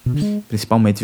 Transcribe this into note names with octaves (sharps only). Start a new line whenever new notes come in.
B2
D3
G#3